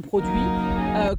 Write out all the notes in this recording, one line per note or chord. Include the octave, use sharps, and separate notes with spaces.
C#3 F#3 A#3 D#4 A#4
G#4